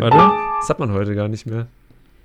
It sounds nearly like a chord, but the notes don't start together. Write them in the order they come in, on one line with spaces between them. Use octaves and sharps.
A5 G#4 D6